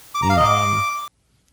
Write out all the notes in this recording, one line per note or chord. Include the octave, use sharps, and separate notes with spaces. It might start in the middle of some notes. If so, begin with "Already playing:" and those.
D6
A#5
F5
D#5
D6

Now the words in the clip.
Mm. Um,